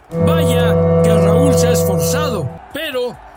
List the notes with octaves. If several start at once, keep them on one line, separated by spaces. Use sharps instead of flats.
F#2 E3